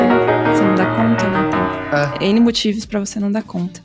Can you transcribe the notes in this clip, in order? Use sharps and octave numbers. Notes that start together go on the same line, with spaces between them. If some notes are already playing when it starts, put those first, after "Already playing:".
Already playing: G#2 D#3 G#4 C#5
A#1 F#4 A#4
A#1 D#4 G#4
D#3 A#3 D#4
G#2
A#1
A#1
F#3
D#3
F#2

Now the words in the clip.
É, você não dá conta, né? Tem É. N motivos pra você não dar conta.